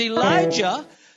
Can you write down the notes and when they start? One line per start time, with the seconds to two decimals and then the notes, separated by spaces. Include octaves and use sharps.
0.17 E4
0.23 G3
0.30 E3